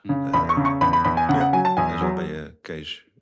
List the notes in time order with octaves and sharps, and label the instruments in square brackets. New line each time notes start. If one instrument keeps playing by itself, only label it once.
[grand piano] C#3
E2 B5
C#6
C#3
C#6
E2 B5
B5
E2 B5
G#5
C#3 F#5
F#5
F#3 G#5
A5
E2 G#5
F#3